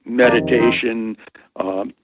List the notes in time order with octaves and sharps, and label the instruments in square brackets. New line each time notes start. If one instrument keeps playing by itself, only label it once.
[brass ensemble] F2 C3 D#3 A#3 D4
C4 D#4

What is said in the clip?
meditation um,